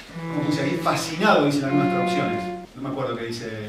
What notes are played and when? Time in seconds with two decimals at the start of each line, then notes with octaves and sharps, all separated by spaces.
0.12 E3
1.68 F#3 F4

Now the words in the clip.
¿cómo puse? Fascinado, dicen algunas traducciones. No me acuerdo qué dice